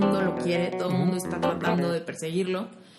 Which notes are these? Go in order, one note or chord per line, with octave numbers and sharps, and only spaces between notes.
E2 C4 D4
F#3
B2
F#3
F#3
F#3
F#3
E2
F#2 C4 D4
F#2
A3 B3
C#3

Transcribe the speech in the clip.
mundo lo quiere, todo uh -huh. mundo está tratando de perseguirlo